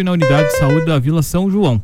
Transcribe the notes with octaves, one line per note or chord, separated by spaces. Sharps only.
C5
B4 D5
C5
B4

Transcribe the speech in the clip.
e na unidade de saúde da Vila São João.